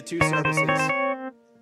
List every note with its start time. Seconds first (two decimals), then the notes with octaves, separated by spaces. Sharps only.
0.21 D#3 C#5
0.33 C5
0.45 D#3 C5
0.57 C#5
0.69 C4 C#5
0.79 C5
0.89 C#5